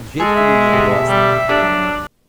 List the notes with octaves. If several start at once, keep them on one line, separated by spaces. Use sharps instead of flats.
G#3 G#4 A4
E5
B2 G4 A4
G3
D4 G4 A4 D5
F#3